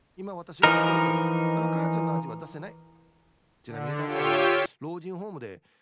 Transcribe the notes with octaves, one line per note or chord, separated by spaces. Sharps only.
E3 F3 D#4 A#4
D3
F4 G4 C#5 G5 E6